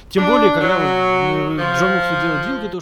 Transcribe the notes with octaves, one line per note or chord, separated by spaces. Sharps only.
D4
F#3
F3